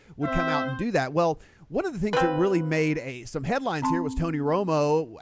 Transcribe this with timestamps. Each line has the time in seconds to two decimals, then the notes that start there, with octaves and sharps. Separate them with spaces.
0.24 C4 C5 E5
2.13 C4 F4 B4
3.82 C4 A5 C6